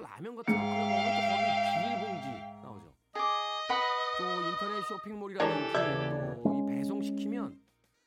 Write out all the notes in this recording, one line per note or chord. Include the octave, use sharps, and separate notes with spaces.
G#2 E5 F5 G5 C#7
G#4 D#5 D6
B4 F#5 B5
E3 G#3 D4 G4 A4 A#4 C#5
D#2 C#3 E3 D5 E5 G#6
G#3 C#4